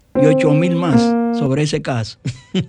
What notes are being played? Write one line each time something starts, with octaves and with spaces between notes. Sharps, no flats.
C4
A#3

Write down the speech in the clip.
y ocho mil más sobre ese caso.